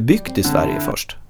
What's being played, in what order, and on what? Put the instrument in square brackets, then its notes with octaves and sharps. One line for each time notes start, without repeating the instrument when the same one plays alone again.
[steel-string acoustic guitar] G3
C4
[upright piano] D3 [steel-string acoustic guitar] C4
[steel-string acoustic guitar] E4